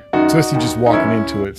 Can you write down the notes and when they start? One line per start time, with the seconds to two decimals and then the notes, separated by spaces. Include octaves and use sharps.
0.13 F#2 D#3 D#4 F#4
0.53 D#2 D#3
0.86 D#4
0.93 F#2 E3 C#4 E4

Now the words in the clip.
especially just walking into it.